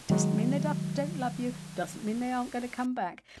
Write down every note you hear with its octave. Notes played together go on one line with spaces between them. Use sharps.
D#3 F#3 G#3